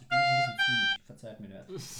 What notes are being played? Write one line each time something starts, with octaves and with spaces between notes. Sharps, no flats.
F5
G5